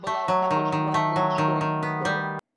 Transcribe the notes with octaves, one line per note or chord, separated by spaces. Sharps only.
A3
F#3
D#3
D#3
A3
F#3
D#3
D#3
B3
G3